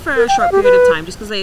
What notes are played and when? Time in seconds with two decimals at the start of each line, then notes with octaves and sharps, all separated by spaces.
0.16 A#4
0.28 G5
0.40 F5
0.52 G4
0.64 B4